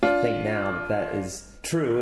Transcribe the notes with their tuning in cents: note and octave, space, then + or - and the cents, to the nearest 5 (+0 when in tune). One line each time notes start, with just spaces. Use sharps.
D4 -25 F4 +10